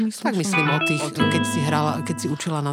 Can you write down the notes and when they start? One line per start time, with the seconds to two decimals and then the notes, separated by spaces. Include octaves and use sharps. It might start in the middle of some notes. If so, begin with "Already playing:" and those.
0.53 B3 G4 B4
0.65 D#3 F#4 A4 B4
0.81 E4 E5
1.20 G#2 A#3 B3 E4